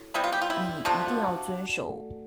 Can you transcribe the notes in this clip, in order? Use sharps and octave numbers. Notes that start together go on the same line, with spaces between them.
C3 G3 B3 E4
F4
G4
F4
E4
C3 F3 A3 D4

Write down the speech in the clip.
你一定要遵守